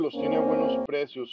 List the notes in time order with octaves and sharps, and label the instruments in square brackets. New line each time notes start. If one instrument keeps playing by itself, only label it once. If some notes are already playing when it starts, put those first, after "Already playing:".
[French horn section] E2 A#3 C4 C#4